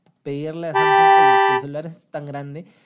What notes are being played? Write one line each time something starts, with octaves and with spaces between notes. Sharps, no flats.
G4 G5 A5 B5